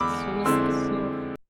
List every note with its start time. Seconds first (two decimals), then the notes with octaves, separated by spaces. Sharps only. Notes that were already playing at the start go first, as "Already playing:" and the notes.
Already playing: E2 D3 G#3 D4 B5 D6 E6
0.45 F2 D3 G#3 C4 E4 C6 E6